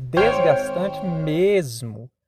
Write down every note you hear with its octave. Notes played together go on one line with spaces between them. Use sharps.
G#1 C5 C#5 G5 F6 D7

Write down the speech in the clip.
desgastante mesmo